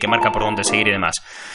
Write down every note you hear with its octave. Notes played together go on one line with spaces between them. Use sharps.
F4 A#4 A#5
A5
E4 A4
D4 F4 G#4 B4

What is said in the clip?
que marca por dónde seguir y demás.